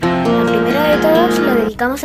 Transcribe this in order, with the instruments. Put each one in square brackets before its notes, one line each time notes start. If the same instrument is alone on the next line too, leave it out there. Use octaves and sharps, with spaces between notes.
[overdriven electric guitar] C3 [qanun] F3
[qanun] A#3
[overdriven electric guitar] A#2
[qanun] A#3
[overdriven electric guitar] G#2
[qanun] F4
[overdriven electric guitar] A#2
[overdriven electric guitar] G#2 [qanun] G#4
[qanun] A#3
F4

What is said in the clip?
Al primero de todos lo dedicamos